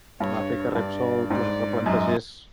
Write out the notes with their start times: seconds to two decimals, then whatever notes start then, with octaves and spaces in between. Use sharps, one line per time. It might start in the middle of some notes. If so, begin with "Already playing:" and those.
0.20 G2 C#5
0.75 G2 D5
1.30 G#2 D5
1.86 F#2 D#5